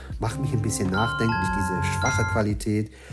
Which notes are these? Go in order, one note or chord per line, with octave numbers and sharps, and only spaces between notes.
D3 C4
C6 F6
F2 F#3 A5 G#6
F#2 C#3
G#1 F#2 A2 F6 C7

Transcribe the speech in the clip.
macht mich ein bisschen nachdenklich, diese schwache Qualität